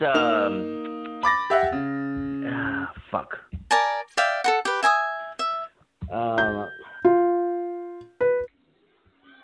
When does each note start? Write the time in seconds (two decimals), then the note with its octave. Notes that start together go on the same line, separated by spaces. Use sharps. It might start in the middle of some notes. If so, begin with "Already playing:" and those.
0.14 A#3 D#4 E7 F7
1.23 B5 D6 A6 A#6
1.50 G4 E5 F#5
1.72 C#3
3.71 A#4 D5 G#5 A5
4.17 D5 E5 F5 G5
4.44 A4 A#4 F#5
4.65 G4 B4
4.83 E5 G#5 A#5 D#6
5.39 E5
6.38 G6
7.05 F4
8.21 B4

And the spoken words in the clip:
Um, ah, fuck. Um,